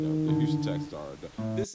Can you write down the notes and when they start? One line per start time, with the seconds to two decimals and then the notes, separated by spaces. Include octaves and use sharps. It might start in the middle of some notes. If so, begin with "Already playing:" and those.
Already playing: D#3
0.28 D3
1.38 A2